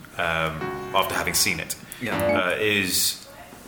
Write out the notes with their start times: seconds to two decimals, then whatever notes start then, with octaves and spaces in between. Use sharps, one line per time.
0.61 C#2 F#4
2.12 E2 G2 D4 F4
2.28 A3 G#5 C#7